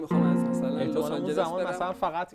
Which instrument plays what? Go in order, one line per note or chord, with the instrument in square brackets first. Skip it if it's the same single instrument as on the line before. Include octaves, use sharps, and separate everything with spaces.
[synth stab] F3 [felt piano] A#3 C4